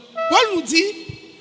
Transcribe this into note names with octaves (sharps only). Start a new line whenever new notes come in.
E5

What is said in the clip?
Paul nous dit,